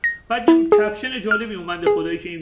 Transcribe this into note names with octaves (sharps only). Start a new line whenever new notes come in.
A#6
E4
G#4
F6
G#4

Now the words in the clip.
بعد یه کپشن جالبی اون بنده خدایی که این